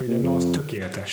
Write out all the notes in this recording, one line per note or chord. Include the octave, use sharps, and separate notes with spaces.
A#2
F2